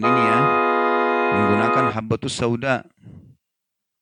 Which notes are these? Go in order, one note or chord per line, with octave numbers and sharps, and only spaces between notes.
B3 F4 G#4 D#5 D#6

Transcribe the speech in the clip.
ini ya, menggunakan habbatus sauda.